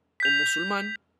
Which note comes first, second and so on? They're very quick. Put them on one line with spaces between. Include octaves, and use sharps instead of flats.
B6 G6 F7